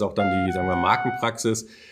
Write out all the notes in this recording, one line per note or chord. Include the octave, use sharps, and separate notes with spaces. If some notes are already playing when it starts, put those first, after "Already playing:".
F5
F#5